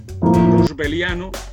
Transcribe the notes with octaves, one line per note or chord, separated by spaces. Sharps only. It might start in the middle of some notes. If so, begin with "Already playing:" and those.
A2 F3 A#3